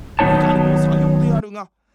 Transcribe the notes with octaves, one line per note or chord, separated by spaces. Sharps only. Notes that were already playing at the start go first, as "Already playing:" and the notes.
D#3 F#3 B3 D#4 C#5 A5